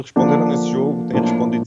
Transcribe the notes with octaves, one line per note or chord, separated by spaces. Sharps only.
D3 F3 A#3 D4
A2 F3 A#3 D4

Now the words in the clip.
responderam nesse jogo, têm respondido